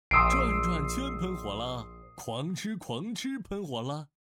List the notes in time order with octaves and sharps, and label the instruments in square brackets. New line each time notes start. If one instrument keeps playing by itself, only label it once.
[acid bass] A#1 [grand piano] C6 E6 D7 [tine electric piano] D#6 C7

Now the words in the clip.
转转圈喷火啦，狂吃狂吃喷火啦，